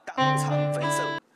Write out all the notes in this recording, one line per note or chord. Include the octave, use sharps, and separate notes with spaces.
D3 C4
D3 D4
D3 E4